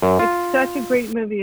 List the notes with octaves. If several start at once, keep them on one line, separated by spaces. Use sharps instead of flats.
F#2
F4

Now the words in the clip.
it's such a great movie.